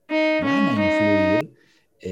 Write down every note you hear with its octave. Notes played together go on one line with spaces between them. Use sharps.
D#4
C#4
D#4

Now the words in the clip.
van a influir